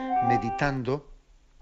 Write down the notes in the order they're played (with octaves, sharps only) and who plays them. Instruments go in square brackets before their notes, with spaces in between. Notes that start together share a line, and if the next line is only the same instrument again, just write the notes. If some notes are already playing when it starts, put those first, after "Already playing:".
Already playing: [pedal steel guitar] C4
[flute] F#5
[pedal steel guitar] G4
[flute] G5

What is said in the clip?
meditando,